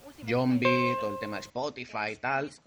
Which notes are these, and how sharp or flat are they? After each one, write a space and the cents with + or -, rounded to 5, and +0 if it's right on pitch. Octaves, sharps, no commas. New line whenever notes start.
C5 +20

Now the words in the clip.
Zombie, todo el tema de Spotify y tal.